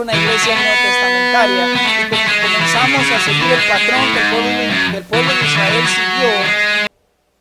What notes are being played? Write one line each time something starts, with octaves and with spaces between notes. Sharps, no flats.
E3
F#3
A3
B3
B3
A3
A3
G#3
F#3
E3
D3
C#3
C#3
F#3
D3
E3
G#3
G#3
A2
G#2
F#2
E3
F#3
D3
E3
E3
F#3
G#3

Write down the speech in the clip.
una iglesia neotestamentaria y comenzamos a seguir el patrón que el, pueblo que el pueblo de Israel siguió,